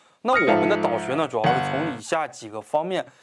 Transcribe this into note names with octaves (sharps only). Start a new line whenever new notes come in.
D#6 F6 A#6 C#7
G#2 F3 A4 E5 F5
G1 F#5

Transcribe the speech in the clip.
那我们的导学呢，主要是从以下几个方面